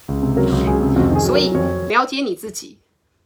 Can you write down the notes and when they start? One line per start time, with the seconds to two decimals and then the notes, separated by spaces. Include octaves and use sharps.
0.08 C#2
0.23 C3
0.37 F#3 A#4
0.52 C#2
0.67 C#2 G#4
0.81 C3
0.96 F2 F#4
1.11 D#3 G#4
1.25 F#3
1.35 A#4
1.40 F#3
1.55 F2 C#5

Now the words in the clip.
OK，所以了解你自己，